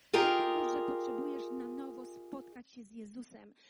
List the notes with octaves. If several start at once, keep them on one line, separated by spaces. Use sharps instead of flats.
F4 G4 G#4 A#4 D#5 G5